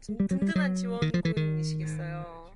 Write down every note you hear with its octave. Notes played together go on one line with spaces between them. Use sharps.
G#3
G3
F#3
G3
F#3
D#3
F3
E3
D#3